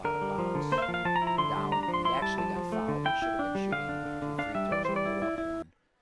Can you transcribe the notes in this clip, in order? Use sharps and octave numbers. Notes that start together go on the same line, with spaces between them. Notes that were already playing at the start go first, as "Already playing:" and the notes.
D3 A#4
G3
F3
D3
A#3 C5
E5
F5
F3
F5
F3 A5
A#5
E4
A#5
D3 C6
G3
D4 A#5
A#5
F3
C6
E4 C6
G3 A5
F3 A5
F3
A3
D3
E4 G5
E4
D4
G3
D3 F5
D4
D3
D3
D4 F5
G3 E5
E3 D5
G3 C5
D5
E4
E4
E4